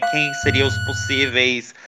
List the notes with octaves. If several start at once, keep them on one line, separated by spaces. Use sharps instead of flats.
F5 F#6
F#2 A2